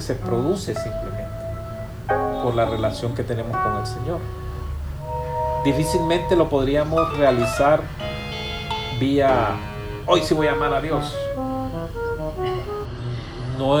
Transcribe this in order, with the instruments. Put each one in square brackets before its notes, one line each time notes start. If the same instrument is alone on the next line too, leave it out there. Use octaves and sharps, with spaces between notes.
[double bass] F#3
[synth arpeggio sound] E5
C4 G#4 C#5 D#5 F#5 G5
C#4 D4
[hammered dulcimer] F#4
[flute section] B4 D#5 A#5
[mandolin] D6 D#6
A4 A#4
A3 F#4 C6
E5 A5 D#6 E6
F4 D#5
[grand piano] C#2 D#5 F#7 [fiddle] F5 G#5
[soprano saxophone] A4
[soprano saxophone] A4 [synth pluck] A5
[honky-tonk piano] G#2
[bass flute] D#3
A#4
D3
C#5
C4
E3
A#4
D#3
F#4
G#4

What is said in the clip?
se produce simplemente por la relación que tenemos con el Señor. Difícilmente lo podríamos realizar vía, hoy sí voy a amar a Dios. No